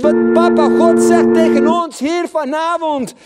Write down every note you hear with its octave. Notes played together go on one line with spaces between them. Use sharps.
A#3 F4 A4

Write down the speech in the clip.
wat papa God zegt tegen ons hier vanavond.